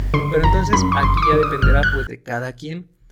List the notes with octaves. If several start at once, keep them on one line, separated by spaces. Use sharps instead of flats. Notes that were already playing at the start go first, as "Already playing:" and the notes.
Already playing: G1
D3 C6
G1 A#5
F#2 B5
C#6
G1 C6
C#6
D6
D3
D#6
G1 F6
F#6